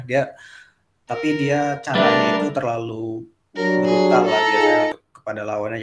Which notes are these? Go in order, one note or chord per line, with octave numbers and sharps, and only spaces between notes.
A#4
G3 A3 D4 A#4 B4
F#3 G3 D4 A#4
G#4
A4 A#5
D#4 F4 G#4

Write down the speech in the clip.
Dia tapi dia caranya itu terlalu brutal lah biasanya untuk kepada lawannya.